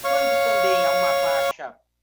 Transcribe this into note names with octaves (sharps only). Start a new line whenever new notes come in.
C#5 F5 C#6